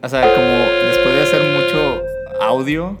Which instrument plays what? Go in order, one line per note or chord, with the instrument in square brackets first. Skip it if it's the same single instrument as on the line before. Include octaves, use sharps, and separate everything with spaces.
[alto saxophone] F4 [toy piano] A4 F#5 [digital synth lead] C5 [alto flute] C#5